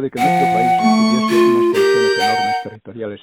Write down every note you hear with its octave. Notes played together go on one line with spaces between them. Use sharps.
F3 F#5
A3 C#6
F4
G4 A#4 G6
F#5